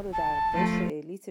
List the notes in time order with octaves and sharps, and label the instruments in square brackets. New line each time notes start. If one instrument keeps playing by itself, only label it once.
[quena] A5
[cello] F3 A3